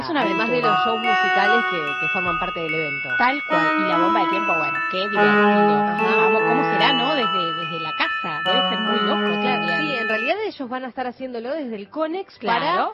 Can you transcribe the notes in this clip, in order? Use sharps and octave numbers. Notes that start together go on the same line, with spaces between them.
E4 E7
F#4 D#6
F#4 C#7
F#6
E7
D#6
C#7
F#6
D#4 E6
E4 E6
E7
A6
G#3 E6
E6
A3 E7
E3 A6
F#7
E6
D#7
A6
F#3 F#7
G#3 E6
D#7
A6
E7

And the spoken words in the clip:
Es una Además de los shows musicales que, que forman parte del evento. Tal cual. Y la bomba de tiempo, bueno, qué divertido. Ajá. Vamos, ¿Cómo será, no? Desde, desde la casa. Debe ser muy loco Claro, también. sí, en realidad ellos van a estar haciéndolo desde el Conex Claro.